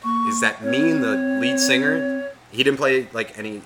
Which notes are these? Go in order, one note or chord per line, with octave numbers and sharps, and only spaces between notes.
A#3 C#6
C4 C#5